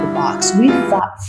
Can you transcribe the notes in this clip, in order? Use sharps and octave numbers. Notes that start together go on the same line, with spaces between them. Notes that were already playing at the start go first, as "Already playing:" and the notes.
Already playing: G2 D3 G3 E4
F4
F#4
A#1 G#2 E3 G3 B3 F4